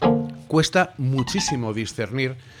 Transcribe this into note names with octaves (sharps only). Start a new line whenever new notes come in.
D3 F3 A#3 G#5
B5
A#5
A5
G#5